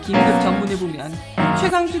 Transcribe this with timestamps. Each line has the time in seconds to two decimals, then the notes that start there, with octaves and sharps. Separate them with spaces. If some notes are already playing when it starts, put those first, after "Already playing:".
0.13 B2 F#3 A#3 C#4
1.38 F#2 D#3 A#3